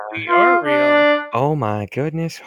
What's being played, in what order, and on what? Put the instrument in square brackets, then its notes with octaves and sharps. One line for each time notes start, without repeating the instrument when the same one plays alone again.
[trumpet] F4
D4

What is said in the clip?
we are real. Oh my goodness.